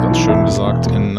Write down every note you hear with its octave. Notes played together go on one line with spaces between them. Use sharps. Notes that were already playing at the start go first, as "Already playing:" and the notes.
Already playing: B1
E3
E1 E5
E1
E1
E1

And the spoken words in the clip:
ganz schön gesagt in